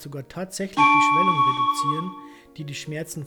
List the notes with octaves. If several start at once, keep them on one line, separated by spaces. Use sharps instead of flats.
D4 A5 C#6 D7